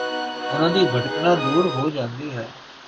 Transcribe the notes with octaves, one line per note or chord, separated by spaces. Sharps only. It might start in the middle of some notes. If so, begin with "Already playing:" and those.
Already playing: B3 D#4 F#4 F#6
B3 D#4 F#4 F#6
B3 D#4 G#4
D#6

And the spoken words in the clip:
ਉਹਨਾਂ ਦੀ ਭਟਕਣਾ ਦੂਰ ਹੋ ਜਾਂਦੀ ਹੈ।